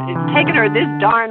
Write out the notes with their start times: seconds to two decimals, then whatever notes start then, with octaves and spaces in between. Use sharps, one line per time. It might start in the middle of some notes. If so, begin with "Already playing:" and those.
Already playing: C3
0.16 D3 E3 D4
0.47 G#3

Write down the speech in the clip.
it's taken her this darn